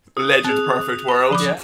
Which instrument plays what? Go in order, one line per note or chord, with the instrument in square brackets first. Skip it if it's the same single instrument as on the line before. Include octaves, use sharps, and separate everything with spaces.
[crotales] D#6
[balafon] C4 G#4 [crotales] F#6 F7
[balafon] B5
F3 B5 D6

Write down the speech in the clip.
Alleged perfect world. Yeah.